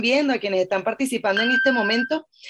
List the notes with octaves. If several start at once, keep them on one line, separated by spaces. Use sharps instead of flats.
G6